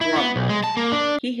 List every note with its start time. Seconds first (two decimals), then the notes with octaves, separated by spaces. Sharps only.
0.01 E4
0.16 B3
0.36 B1
0.49 G#3
0.64 A5
0.77 A#3
0.92 D4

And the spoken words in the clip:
grumbled. He